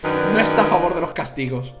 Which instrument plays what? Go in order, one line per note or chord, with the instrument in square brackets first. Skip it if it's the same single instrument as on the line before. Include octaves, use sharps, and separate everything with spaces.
[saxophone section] F#2 D#3 D4 B4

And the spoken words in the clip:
No está a favor de los castigos.